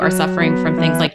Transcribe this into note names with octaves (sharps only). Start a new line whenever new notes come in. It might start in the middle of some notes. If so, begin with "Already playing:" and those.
F#3
B3
E3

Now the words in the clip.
are suffering from things like